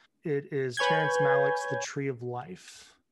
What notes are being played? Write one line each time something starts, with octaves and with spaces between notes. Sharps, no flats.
B4 C#5 G#5 G6 G#6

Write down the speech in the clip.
it is Terrence Malick's The Tree of Life.